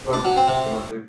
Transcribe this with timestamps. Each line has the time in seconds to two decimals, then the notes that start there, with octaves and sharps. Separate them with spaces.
0.13 D4
0.25 F#3
0.36 C4
0.48 C3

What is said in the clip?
bueno, pues que,